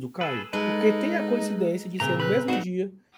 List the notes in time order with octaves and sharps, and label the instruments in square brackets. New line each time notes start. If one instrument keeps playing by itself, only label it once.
[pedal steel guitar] G#4 A4 B4
[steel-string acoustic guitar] G#3 A4 [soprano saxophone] D#4 [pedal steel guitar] B4
[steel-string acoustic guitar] A#2 C#3 C4 [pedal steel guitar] A#5
[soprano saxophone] B4 [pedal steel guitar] B5 F#6
[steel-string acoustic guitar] F#3 D#4 [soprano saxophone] F#4 [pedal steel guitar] G#4 C5 D5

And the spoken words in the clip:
do Caio? Porque tem a coincidência de ser no mesmo dia